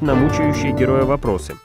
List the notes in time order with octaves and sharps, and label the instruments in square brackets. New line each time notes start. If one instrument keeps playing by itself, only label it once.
[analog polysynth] A1 F#2 A#2 D3 D4